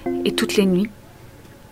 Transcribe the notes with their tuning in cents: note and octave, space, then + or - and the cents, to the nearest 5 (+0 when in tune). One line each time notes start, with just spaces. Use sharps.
C4 +10 F4 +0